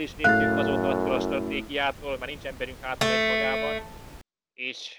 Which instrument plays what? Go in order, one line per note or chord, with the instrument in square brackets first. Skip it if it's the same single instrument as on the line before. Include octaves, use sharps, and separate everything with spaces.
[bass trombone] F#2 [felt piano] A2 A3 A6 [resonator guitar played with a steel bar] F5 [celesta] F#6
[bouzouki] A3